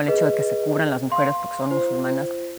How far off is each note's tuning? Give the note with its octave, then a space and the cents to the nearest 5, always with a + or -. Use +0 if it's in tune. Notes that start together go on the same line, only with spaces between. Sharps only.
G#4 +0 B4 -15 D#5 +10
F5 +0 C6 +10
F4 -35 C5 +0